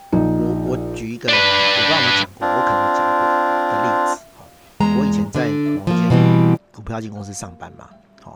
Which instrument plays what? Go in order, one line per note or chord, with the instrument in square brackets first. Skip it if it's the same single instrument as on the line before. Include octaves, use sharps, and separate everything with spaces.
[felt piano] A#1 D#4
[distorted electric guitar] D4 B4
[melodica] C4 D4 F4
[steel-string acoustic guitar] E2 G#3 A#5
D3 D4
F3 A#3
B2 E3 G3 C4